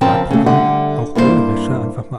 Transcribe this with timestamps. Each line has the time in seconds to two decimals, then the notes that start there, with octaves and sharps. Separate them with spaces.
0.01 C#3 F3 C4 A#4 G5 A5
0.31 C#3 A3
0.46 D3 G3 E5 F#5
1.15 G2 A#3 E4 G4 C5